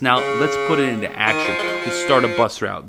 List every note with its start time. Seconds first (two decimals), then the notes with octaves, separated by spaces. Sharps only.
0.16 C#3
1.27 D#3
1.44 F3
1.59 G#3
1.63 F3
1.82 F3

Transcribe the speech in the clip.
Now let's put it into action. Let's start a bus route.